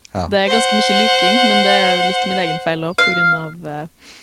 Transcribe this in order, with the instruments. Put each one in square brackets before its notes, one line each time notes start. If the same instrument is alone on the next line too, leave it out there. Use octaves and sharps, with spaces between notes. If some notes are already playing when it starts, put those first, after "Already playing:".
[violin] C5 F#5
[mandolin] F5